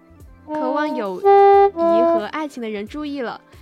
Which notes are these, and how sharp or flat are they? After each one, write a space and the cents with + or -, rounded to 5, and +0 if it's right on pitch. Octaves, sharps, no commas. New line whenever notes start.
D#4 -30
G4 +30
E4 +30